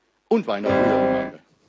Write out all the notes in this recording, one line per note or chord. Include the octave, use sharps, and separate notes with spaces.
G#1 G3 C4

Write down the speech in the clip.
Und war in der Brüdergemeinde,